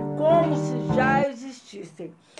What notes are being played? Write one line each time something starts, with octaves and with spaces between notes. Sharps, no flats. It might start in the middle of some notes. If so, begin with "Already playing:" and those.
Already playing: D3 G3 A#3 D4 A4
D#3 G3 D4
D3 F3 A3